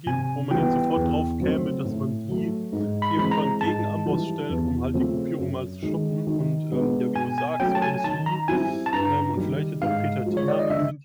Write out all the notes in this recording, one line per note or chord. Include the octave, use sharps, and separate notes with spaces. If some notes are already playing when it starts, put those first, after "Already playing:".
C3 G#5
E3 G3 B3 G5
E2
C#3 F#3 A3 C4
A2
F#3 A3
G#2
B5
E3 G#3 C4 B5
A#5
G#2 A5
E3 G3
E2
C#3 F3 A3 C4
F#2
D#3 G#3
D#3
G#3 B3 D4
B2 G#5
G#5
F#3 A3 C#4 G5
A5
G#5
D#3 A5
A#5
G3 C4 E4 G#5
A5
G2 A#5
D#3 G3
G#2 F5
F3 G#3
C#5
D5
D#5
D3 E5